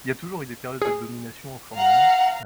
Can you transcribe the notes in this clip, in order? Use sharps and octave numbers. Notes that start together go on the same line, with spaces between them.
G#4
F5 F#5 A#5